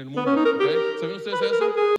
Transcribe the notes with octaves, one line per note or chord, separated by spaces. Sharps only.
B3
C#4
D#4
A#4
G4
A#4
B4
A#4
A#4
G#4
G#4